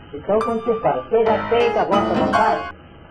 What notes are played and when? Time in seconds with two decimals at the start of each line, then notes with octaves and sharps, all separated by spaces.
0.41 D6
1.26 G#1
1.60 G#4
1.91 D#1 A3 E4 D#6 F#7
2.14 C#2 G2 C4
2.33 F5 G#5 C6 C#6 F#6 G6